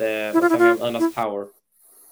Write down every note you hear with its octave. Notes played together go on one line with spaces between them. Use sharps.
E4
F4
E4
F4
E4